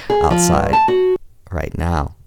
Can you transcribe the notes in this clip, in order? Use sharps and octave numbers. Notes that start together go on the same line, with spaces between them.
G#4
F3
G2
A5
F#4